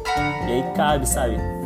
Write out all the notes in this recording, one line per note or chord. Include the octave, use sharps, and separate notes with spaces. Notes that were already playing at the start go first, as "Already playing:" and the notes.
F#5 A#5 B5 F6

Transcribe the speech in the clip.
E aí cabe, sabe?